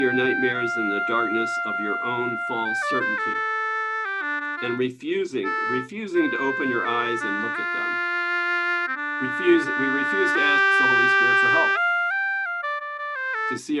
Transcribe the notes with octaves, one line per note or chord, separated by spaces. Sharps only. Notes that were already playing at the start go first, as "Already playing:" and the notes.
Already playing: G5
F5
G5
D5
C5
A4
A4
G4
D4
D4
F4
A4
C5
A4
D4
F4
C4
D4
D4
G4
F5
G5
F5
D5
D5
D5
C5
A4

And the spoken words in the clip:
your nightmares in the darkness of your own false certainty and refusing, refusing to open your eyes and look at them refuse, we refuse to ask the Holy Spirit for help, to see